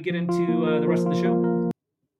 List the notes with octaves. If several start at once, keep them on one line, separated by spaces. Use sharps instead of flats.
F3
F4
A#3
A#4
F3
F4
A#3
A#4